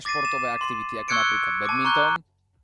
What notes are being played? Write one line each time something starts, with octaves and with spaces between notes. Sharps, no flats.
D6 A6 A#6 C7 D#7
E7
C6
C#6 E6 F#6 G#6 C#7 D7
A5 D6
A#5 C#6 F#6 G6